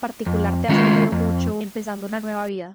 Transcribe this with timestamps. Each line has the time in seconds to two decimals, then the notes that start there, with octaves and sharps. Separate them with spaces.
0.26 F2
0.69 D#3 G#3 C#4 F4
1.12 F2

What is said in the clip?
particular te ha servido mucho empezando una nueva vida?